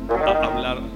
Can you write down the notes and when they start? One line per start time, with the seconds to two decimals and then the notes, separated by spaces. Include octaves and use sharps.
0.09 A#2
0.15 F#3
0.20 D#3
0.25 G3
0.31 D#3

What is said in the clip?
hablar